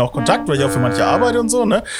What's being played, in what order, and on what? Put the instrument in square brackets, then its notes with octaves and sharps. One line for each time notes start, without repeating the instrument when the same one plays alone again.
[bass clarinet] A#3 [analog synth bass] D4
[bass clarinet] G2